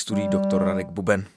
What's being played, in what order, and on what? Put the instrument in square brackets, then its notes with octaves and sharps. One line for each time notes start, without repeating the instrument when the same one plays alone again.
[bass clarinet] G3